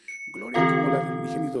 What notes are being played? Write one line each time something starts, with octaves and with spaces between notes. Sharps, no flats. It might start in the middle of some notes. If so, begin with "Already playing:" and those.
C#7
D3 E3 C4 F4 A4 F5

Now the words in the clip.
Gloria como la del unigénito